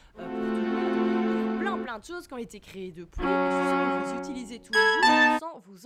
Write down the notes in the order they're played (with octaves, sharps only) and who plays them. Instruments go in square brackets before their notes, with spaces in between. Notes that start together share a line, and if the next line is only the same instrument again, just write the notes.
[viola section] A3 C4 F4 F#4 A4
[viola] F#3 C#4
[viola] A4 B5 [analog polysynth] G#6
[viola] B3 D#4 [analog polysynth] A5